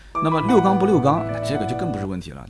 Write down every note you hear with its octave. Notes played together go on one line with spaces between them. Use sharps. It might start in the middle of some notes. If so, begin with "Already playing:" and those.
E3 D6
B5
A2
F#5
B3
A2
E3 E5
D5
A2 E5
F#5
B3 D5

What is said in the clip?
那么六缸不六缸，那这个就更不是问题了。